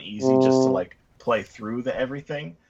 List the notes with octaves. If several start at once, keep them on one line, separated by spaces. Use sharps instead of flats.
C3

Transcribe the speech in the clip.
easy just to like play through the everything,